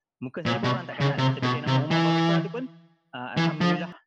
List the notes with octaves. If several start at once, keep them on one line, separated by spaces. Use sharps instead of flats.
A#2
B2
C#3
C3
B2
C3
E3
E3
F3